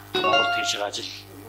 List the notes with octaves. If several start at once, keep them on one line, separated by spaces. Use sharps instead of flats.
F#4
C#5
F5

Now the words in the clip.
Монголд хийж байгаа ажил